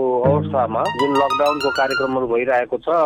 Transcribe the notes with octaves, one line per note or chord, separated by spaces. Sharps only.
G2 D#3 G#3
A#5
B5
A#5
D#6
E6
F6
F#6
F6